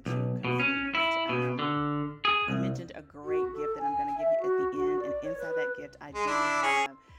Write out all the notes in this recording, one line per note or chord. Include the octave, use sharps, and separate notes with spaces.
B1
B2
C#4
E4
B2
D3
G#4
C2
F#4
A4
G#5
E5
F#4
F#4
D5
C#5
B4
G#3
D4 E4
C#4 G#4